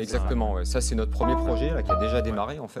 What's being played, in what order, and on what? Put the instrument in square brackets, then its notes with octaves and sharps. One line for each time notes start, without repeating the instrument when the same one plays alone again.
[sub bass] B1
[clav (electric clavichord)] E4
[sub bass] D2 [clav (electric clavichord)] D#5